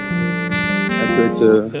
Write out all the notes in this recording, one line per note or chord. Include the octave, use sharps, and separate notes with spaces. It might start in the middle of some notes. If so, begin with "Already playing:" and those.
Already playing: G3 D4
F3
F3
G3 D4
G3
A#3 C4
F4
G#4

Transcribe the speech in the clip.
elle peut être,